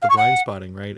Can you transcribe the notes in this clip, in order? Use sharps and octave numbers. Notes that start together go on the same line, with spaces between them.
F5
C#6
F#5